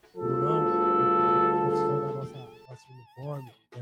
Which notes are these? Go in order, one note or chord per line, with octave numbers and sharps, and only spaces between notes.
G1 D2 F3 G#4 A4